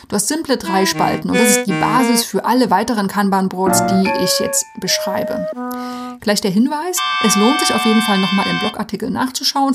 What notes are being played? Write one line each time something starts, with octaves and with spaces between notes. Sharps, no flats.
E4
D#3
B3
D#3
A#3
B1 A#2 F5 A5
C#5 A5 D7 D#7
D#5
B3
F#5 A5 C6 D6 G6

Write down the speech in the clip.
Du hast simple drei Spalten und das ist die Basis für alle weiteren Kanban-Boards, die ich jetzt beschreibe. Gleich der Hinweis, es lohnt sich auf jeden Fall nochmal im Blogartikel nachzuschauen.